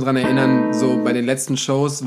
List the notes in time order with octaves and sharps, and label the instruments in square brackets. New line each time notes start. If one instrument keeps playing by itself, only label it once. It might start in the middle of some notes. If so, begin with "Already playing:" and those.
[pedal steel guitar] A3 D#4 B4 G6